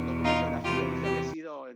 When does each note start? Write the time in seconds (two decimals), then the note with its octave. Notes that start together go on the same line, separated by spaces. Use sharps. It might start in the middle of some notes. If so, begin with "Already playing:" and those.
Already playing: E2 B2
0.24 D#4 F4
0.64 E2 C3 E3 F4 G4
1.03 G4